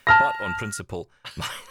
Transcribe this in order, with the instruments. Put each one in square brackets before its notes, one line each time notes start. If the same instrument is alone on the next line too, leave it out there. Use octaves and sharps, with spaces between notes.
[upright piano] A5 F6 A#6